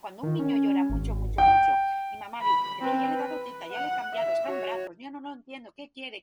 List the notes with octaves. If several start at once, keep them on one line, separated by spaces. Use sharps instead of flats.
D#3
C#4
G#1
G5
B5
C4 B4
B4
F#5
E5
F#4 C#5